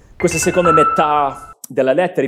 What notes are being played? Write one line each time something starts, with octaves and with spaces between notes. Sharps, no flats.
C7
E7
F#6
F6
E6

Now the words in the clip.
questa seconda metà della lettera.